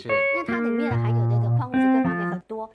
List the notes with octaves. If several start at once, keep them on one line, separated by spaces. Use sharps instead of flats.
C#5
A#3
A#2
C4
F3